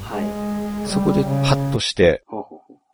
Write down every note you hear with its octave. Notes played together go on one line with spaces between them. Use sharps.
G#3
G3
C#3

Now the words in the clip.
はい。そこでハッとして、ほうほうほ